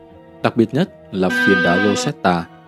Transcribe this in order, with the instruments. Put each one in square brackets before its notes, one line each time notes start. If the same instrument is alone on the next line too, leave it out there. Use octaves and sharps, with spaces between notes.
[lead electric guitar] B3 [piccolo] G6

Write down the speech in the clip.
Đặc biệt nhất là phiến đá Rosetta